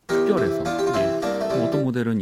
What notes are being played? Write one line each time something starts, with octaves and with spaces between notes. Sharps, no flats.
E2 G4 A#4
C3 E3
E2 D4 F4
G4
F4
C3 E3 C4 E4
C2 A#3 D4
A3
C3 E3 G3
G3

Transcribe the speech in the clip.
특별해서 예. 뭐 어떤 모델은